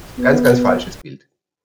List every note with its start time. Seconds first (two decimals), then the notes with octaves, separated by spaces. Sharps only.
0.19 B3